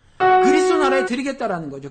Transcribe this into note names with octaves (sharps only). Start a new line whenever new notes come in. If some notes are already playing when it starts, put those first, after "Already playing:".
F#4 F#5